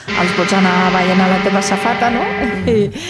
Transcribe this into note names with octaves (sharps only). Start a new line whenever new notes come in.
G3 G#3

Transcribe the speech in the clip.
els pots anar veient a la teva safata, no? I,